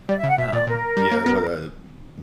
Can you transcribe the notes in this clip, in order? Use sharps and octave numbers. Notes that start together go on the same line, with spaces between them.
G3 D5
E5
C#3
F#5
B2 E5
A#2 D5
A#2 A#4
G3
A#3
B3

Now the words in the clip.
Um, Yeah, what uh,